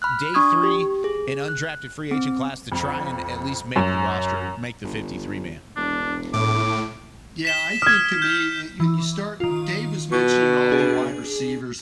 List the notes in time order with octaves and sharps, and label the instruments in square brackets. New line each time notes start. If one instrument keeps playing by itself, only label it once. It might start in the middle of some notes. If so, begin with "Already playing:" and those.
[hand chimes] B5 F6 F#6
D4 C#6 D#6 G#6
G4
G#4
F#6
C4
[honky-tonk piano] F2
F#2
[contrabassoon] G1
[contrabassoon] E1 [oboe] D4
[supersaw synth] A2 [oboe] D6
[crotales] B6 E7 G7
[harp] D#6 G#6 [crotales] F6
[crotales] G6
[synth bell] E3
D#3 F4
[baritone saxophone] B2 [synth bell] C#6
[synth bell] D4 G#4